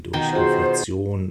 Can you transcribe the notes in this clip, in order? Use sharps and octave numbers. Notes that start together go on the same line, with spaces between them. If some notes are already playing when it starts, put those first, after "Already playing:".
B2 D#3 G5
F4 F#4 G#4 C5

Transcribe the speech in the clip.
durch Inflation